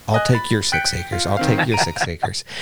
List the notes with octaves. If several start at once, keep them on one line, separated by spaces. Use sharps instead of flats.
D#5 G#5 F#6
B5 A6
G5 F#6 G6 B6 C#7 D7
F4
D#3 C4 F5
A#5 D7 D#7